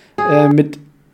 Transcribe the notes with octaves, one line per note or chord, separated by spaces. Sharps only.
G#4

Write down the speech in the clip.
äh, mit